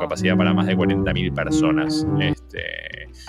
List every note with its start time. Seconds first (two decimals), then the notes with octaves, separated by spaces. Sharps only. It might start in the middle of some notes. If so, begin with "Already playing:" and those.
0.15 G#2 F#3
0.72 G2
1.07 C#2
1.44 D#3
2.03 G2 D3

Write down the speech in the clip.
capacidad para más de 40.000 personas. Este,